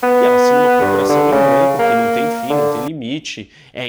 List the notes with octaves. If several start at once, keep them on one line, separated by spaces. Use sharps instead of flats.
B3
G2
D3
C#3
A#3
D3